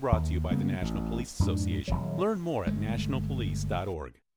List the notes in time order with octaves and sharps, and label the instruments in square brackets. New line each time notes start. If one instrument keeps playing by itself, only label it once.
[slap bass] D#2
C#3 G3 A#3 B3
A1
F2 G#2 C4 D4
D#1 C2 F#3
G1 G#3 A3